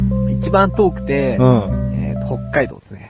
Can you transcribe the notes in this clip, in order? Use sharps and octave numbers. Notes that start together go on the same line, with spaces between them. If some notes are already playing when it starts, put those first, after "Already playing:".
Already playing: B1 B2 G3
C5
C5
E5
D5
C2 B2 G3 D5
E5